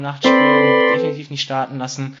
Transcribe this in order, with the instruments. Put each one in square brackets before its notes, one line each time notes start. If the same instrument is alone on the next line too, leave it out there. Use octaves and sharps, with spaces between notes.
[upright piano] C4 [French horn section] A4 B4 [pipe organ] D5 B5 C6